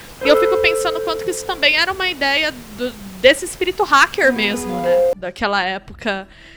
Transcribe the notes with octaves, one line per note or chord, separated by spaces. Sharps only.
A4 B4 C5
B3
G#4
B3
F5
C5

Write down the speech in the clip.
E eu fico pensando quanto que isso também era uma ideia do- desse espírito hacker mesmo, né? Daquela época.